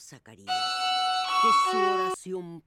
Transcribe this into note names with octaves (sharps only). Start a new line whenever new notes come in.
F#5 E6
C#6 E6
F#4